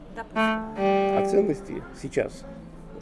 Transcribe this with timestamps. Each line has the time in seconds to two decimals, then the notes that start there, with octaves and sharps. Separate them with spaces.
0.36 A3
0.77 G3